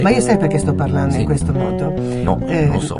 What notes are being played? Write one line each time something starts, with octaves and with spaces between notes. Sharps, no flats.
B2
G3
F#2
F#2
E2
D2
E2
F#3
B2
A#1
C4
F1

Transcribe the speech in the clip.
ma io sai perché sto parlando Sì. in questo modo? No, Eh, non lo so.